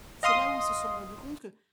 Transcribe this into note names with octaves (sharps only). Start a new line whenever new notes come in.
D#5 F5 C6 D#6